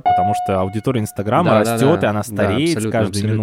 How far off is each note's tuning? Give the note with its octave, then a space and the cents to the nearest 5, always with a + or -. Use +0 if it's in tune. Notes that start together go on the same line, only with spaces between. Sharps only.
F#5 -45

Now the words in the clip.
потому что аудитория Инстаграма да, растет, да, да. и она стареет да, с каждой абсолютно.